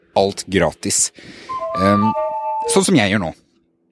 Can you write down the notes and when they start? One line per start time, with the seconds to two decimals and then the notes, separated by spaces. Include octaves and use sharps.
1.49 C6
1.60 E5
1.74 D6
2.02 A5
2.15 D#5
2.33 A5
2.64 A#4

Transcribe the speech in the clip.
alt gratis. Eh, sånn som jeg gjør nå.